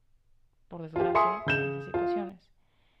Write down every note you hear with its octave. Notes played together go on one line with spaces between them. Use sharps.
F4 G4
E5 G#5 C6 D#6 C#7
C#3 G6 E7
F4